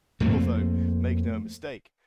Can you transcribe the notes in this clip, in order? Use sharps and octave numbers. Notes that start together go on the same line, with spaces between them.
F2 A3 A#3 C4